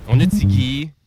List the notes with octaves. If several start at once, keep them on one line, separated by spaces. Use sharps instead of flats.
B2
F#3
G#3
G2